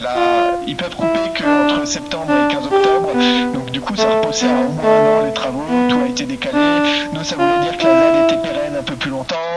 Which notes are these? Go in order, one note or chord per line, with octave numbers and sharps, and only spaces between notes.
F4
E4
D4
D4
G4
B3
A3
B3
A3
B3
D4
F4
E4